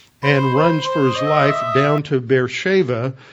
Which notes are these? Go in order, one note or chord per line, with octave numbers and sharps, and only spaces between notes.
C5 B5
C5
C5 C6
D#6
D#5
E6
C6
E5 D#6
D#6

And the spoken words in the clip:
and runs for his life down to Beersheba